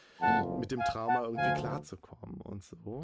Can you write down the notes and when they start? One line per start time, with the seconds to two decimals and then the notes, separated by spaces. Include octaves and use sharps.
0.21 F#1 F2 F3 F#5 A5
0.79 F5 G#5
1.08 F#5 A5
1.37 D2 D3 F3 F5 G#5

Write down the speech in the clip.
hm. mit dem Trauma irgendwie klarzukommen und so.